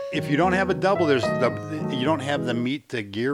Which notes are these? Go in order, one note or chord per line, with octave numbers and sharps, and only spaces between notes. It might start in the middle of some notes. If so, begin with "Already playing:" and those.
Already playing: C#5
D#3 F#3
E2
D#3 F#3
G#2 E5
D#3 F#3 A3 D#5
G#2
D#3 F#3 A3
G#2
E3 G#3